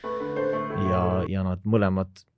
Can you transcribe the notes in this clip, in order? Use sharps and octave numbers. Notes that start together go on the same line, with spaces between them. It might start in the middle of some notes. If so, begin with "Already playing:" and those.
A3 B4
D3 B4
D3 A4 C5
A3
A2
A2
A2